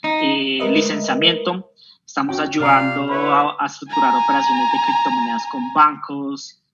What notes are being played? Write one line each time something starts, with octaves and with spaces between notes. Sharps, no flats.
D#4
G#3 A3 A#4 B4 D#5 E5
C#4 F#4 G5
C3 F4 G4 D5 F5 A#5
E4 B4 C#5 B5
G#5 A#5